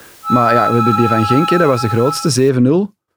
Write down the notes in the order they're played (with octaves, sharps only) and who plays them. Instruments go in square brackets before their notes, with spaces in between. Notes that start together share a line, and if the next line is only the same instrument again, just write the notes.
[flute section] G#5 E6